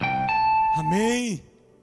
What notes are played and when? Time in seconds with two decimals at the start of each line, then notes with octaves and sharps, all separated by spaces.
0.01 C2 G5
0.29 A5